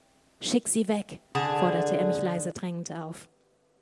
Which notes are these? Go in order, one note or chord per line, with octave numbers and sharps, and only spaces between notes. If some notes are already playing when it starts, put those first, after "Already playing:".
D3 G#4 A5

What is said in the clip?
Schick sie weg, forderte er mich leise drängend auf.